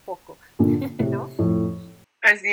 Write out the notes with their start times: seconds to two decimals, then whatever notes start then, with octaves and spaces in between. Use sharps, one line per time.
0.59 A#2 D3
0.99 A2 C3
1.39 F2 A2